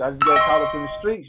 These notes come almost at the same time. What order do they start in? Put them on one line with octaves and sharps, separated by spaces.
E6 C#6 G5 D#5 C6